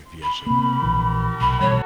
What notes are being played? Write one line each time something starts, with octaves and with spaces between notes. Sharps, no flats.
B5
C3 A#3
A#1 E3
B1 B5
B2 E3 G3 C#5